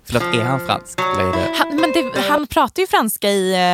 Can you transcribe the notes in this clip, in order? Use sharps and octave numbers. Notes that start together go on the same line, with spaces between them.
F3
F#3
E4
C5
G3